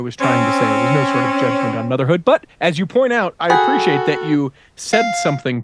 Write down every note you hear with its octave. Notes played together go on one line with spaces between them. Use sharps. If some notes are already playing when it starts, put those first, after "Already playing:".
C4 C#4
F#4 G#4 A4 F#5 G5 B5
F5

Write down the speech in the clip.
was trying to say. It was no sort of judgment on motherhood. But as you point out, I appreciate that you said something